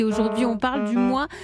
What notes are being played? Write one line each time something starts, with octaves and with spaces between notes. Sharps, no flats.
G#3 A3
G#3
G3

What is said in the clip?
Et aujourd'hui, on parle du mois